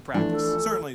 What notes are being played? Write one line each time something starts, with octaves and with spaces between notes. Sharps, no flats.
E3 F3 A3 D4
A4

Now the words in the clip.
practice. Certainly.